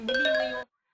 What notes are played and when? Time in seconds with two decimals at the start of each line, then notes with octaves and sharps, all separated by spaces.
0.09 C5
0.15 G6
0.25 D#5
0.35 G#6
0.40 F#5